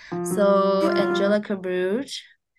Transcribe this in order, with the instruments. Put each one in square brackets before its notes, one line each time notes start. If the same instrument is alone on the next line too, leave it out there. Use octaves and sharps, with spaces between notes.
[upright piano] F3
F#3
[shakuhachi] E4
[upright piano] G3 [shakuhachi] F4
[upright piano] F#3
G3